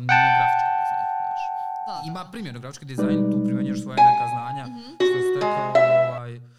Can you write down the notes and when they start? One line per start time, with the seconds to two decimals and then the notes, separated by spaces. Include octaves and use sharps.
0.09 F#5 G5 A5
2.97 B2 G3 G#3 D#4 B4 D5
3.97 G#5
5.00 F#4
5.41 G#3
5.75 E5